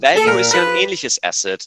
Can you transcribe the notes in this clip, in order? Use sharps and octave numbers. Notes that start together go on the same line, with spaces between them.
A4
A#2 A#4
A#4
F3 B4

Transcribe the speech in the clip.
Value ist ja ein ähnliches Asset.